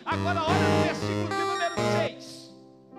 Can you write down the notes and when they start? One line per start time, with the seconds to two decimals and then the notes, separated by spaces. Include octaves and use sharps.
0.12 G2
0.48 G2 D#3 G#3
1.02 G#2
1.31 G4
1.55 A#6
1.77 A#2 G#3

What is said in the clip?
Agora, olha no versículo de número 6.